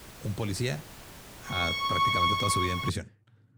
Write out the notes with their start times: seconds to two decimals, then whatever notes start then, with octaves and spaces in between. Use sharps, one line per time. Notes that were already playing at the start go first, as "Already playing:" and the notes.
1.49 C#6